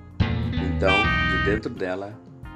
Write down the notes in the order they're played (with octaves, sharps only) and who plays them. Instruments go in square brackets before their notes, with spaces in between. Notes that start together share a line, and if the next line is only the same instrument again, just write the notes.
[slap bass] E2 A#2 A3
D#2 B3
[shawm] G4
[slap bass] B1 E2 [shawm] D#4